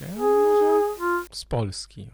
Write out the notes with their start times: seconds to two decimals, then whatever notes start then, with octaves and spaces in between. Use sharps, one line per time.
0.15 G#4
0.98 F4